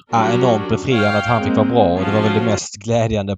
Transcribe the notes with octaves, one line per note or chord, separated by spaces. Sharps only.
F#3 G3 C#4 D4 F#4 A#4
C#5 F5 G5
G#3 A#3 C4
F3 C#4 F4 F#4 F5 A5